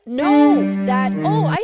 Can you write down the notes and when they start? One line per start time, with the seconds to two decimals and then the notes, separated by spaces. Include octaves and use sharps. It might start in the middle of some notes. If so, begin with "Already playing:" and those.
0.21 D4
0.55 G3
1.18 D#3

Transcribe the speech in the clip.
Know that, oh, I